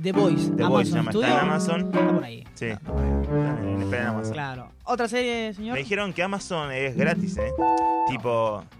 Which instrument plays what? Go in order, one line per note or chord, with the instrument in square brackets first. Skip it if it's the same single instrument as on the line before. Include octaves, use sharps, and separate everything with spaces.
[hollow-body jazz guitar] G2 D3 E3
A#3 C4 F#4
F#3 G#3
F#2 F3 D#4 C#5 B5
[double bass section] C#2
D3
G2
A2
[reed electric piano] E3 F#3 G#3
F3 G3
D2 C5
[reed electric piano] E4 B4 F#5 [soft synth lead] A5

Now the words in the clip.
The Voice. The Voice se llama, Studio, está en Amazon. Está por ahí. Sí. Está, está por ahí. Está en, espera en Amazon. Claro. Otra serie, señor. Me dijeron que Amazon es gratis, ¿eh? Tipo,